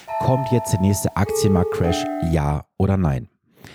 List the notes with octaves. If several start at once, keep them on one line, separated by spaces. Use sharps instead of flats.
E5 A5 A#5
G#4 A4
D4 E5 F#5 G5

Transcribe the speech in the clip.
kommt jetzt der nächste Aktienmarkt-Crash, ja oder nein?